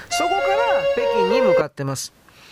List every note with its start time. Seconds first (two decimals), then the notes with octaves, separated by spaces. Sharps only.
0.11 F5
0.40 C#5
1.00 A#4
1.30 C5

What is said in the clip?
そこから北京に向かってます。